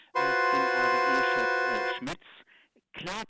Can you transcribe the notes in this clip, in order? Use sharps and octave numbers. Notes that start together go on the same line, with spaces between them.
F4 F#4 B4 C5 C6